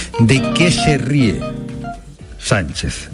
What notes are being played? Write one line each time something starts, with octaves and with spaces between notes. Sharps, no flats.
A#4
C3 D#3 G3 A#3 E5
D#5
D5
D#5
F5
C3 D#3 G3 A#3 E5
D#5
F5